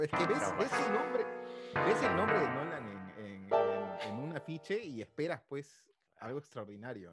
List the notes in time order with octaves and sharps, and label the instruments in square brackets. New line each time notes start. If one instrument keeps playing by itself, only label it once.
[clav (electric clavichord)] D#3 E3 G3 B3 C4 D4
F#3 A#3 B3 G#4 A4 C#5
D3 D#3 G#3 B3 D#4 F4
F#2 C4 E4 G4 A#5
D3 A#3 D#4 E4 F#5
[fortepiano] A#4 D5 E5 G5 A5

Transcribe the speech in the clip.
Es que ves, ves un nombre, ves el nombre de Nolan en, en, en, un afiche y esperas, pues, algo extraordinario,